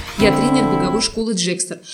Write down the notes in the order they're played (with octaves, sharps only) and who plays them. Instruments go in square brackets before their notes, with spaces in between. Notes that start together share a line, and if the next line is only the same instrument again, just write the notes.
[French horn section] D3 [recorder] C4 [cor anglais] E4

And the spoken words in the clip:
я тренер беговой школы Джекстер.